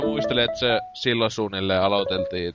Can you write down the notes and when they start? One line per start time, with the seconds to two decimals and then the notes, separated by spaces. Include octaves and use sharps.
0.02 A3 E4 A4 D5
0.19 E5
0.24 D5
0.48 E5
0.70 F#5
1.99 B4
2.06 C#5
2.18 C#5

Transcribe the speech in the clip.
muistelin, että se silloin suunnilleen aloiteltiin